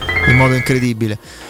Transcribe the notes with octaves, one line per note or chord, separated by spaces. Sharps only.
G7
B6
C7
G#6
C#7